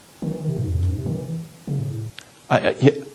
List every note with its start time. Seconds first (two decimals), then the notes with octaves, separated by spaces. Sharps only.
0.22 D#3
0.31 E3
0.40 D#3
0.48 C3
0.57 G#2
0.67 E2
0.79 F#2
0.89 G#2
0.98 C3
1.06 D#3
1.15 E3
1.67 C#3
1.79 A2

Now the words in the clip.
I, he,